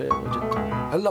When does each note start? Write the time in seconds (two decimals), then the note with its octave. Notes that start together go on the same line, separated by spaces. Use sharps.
0.11 C#2 C#6
0.26 B2
0.31 D6
0.41 A3
0.51 C#6
0.56 C#2
0.71 B2 B5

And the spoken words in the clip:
وجدته؟ هلا